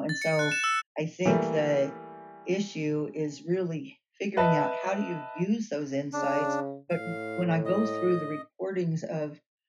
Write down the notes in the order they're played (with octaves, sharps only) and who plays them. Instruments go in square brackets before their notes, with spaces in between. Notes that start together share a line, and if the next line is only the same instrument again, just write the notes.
[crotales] A6
C#7
F#6
E7
E6
[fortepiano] E3 G3 A3 A#3
[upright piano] B4 D#5 E5 A5
[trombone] C#3 [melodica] D4
[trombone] A2 [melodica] F5
[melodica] D#5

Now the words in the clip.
And so I think the issue is really figuring out how do you use those insights. But when I go through the recordings of,